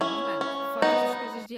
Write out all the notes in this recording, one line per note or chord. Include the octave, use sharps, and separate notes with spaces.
C#4 E4
C#4
B3 D#4